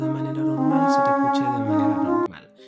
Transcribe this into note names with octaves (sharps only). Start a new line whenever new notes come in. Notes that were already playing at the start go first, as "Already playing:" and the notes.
Already playing: D#4
D#4
C4
C#4
D#4
C#4
D#4
F4